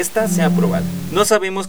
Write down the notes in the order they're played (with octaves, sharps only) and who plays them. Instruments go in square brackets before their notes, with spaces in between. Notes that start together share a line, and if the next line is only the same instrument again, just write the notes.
[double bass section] F3 G3
F#2 C#3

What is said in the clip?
ésta sea aprobada. No sabemos